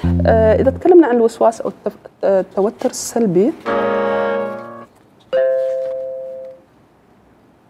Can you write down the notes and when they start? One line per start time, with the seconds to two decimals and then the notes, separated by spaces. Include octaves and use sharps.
0.04 F2
3.66 A#2 G#3 A#3 C#4 C#5 D#5
5.33 C5 E5